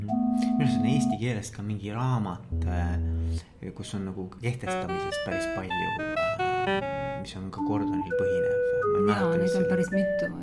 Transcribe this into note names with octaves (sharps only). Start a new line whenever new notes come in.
A3 B3
E2
F#3
G4
D5
E4
A5
D#4
E5
F#4
G3
C#4
D4
B4
G#4
B4
D5